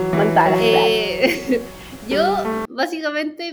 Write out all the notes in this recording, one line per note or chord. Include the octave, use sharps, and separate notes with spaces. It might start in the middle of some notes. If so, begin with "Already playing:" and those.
Already playing: E3 F#3
E3
F#3
G3
A3